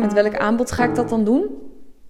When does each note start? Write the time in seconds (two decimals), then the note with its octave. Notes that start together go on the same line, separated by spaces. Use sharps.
0.02 G#3
0.36 C#5
0.78 A1 D#3